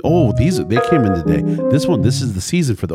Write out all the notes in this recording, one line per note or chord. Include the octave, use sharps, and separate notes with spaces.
D#2 B2 D#5
F#4
A#4 B4 F5 D#6 G#6
E3 G3 D4 G#4
C4 C5
G#2 C#3